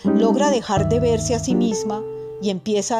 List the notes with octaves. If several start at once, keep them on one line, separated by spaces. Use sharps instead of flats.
G3 G#3 C#4 D#4 G4
D2 G2 D#3 E5
F#3 D4 F4 G4
A4